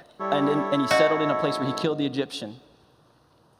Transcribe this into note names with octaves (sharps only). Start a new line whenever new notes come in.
G3 E4 A4 C#5
G#1 F#4 D#5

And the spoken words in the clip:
and, in, and he settled in a place where he killed the Egyptian.